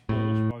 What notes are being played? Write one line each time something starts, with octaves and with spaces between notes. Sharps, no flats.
A2